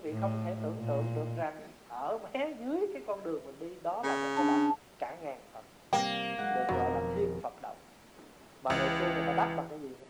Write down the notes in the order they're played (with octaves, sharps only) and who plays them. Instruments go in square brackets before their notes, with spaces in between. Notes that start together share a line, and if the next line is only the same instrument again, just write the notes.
[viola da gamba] A2
A#2
[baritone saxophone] C#3
[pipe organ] D4
[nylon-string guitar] C3 G3 [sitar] A#3 [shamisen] G5
[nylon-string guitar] F#3 G#3 [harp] F#5
[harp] F1 B3 A#4 [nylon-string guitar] B2 D#3 C4 [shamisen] F#3
[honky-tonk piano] C#2 [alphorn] E3